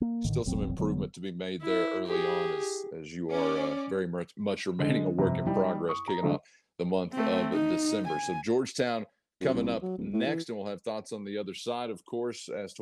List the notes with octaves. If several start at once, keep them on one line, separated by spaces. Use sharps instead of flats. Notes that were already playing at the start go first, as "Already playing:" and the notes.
A#3
A1 A2 D3 D#3
E1 A1 F#3 C4
F1 D3 F#3 B3
E4
G4 G#4
C#4 D5
D3 G#3
G1 F2 C3
G3 D#4
C#6 D#6
A#5
D3 F#3 G#3 A3
A3 C4
D#4
G#5
F#2
C2
F#3
D1
A2
E3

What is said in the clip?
still some improvement to be made there early on, as as you are uh, very much much remaining a work in progress, kicking off the month of December. So Georgetown coming up next, and we'll have thoughts on the other side, of course, as to